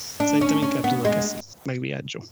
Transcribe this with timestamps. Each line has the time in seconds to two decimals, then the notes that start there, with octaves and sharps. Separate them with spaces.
0.20 D4
0.41 C#4
0.62 C#4
0.84 B3
1.05 G#3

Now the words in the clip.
Szerintem inkább Dunakeszi, meg Viaggio.